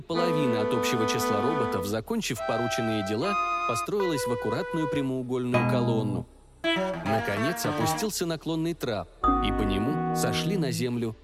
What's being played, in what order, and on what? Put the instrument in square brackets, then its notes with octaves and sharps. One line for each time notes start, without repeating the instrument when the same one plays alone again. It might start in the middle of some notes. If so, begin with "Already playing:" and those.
[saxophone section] A3 B3
[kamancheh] E5 G5
F4 D#6
[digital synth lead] B4
[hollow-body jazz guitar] B2 G#3 D#5
[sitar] E4
F#3
E2
C3
A#3
A3
A#3
D3
D#3
A#3
[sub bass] G#1 [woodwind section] D#3 B3 [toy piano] C#4 D#6 [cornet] F#4
[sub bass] E3